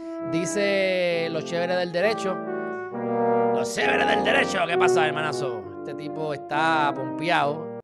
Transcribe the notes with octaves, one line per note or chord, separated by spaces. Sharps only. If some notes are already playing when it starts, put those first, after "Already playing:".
Already playing: E4
G2 E3 G#3
C3 F3 A3 G4
G#4
A2 E3 G3 G4
F#4
B2 G3 A#3
F2 D3 G3 A#3 G#4
G4
B2 G#3 F#4
F4
F#4
G2 D3 G3 F4
F4
C3 D#3 G3 E4
D#4
A#2 G3 A#3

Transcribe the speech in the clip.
dice los chéveres del derecho. Los chéveres del derecho, ¿qué pasa, hermanazo? Este tipo está pompeado.